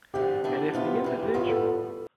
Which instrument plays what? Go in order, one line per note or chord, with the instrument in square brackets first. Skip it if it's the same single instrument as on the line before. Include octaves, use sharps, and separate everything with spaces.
[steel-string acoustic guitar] D2 D3 F3 A3 [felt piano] G4
[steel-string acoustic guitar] E3 G3 B3 D4
E2 C3 E3 B3 F4
E2 C3 E3 G3
[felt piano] G4
[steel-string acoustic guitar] A2 G3 B3 [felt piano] F4
[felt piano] A4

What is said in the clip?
And if the individual